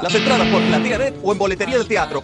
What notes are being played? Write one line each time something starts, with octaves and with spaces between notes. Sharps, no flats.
F3 A3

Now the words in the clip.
Las entradas por PlateaNet o en boletería del teatro.